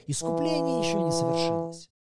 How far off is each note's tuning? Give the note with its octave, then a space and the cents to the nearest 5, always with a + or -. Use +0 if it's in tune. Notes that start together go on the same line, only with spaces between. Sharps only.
E3 +20